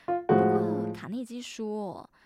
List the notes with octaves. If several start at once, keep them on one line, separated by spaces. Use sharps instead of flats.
F4
A2 F3 G#3 F#4